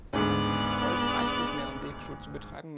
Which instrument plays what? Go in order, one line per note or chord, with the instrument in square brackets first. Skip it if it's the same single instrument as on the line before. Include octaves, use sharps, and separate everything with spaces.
[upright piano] D2 G#2 [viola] B3 D5